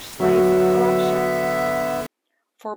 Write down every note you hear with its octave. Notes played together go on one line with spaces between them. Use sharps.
D3 F#3 B3 E5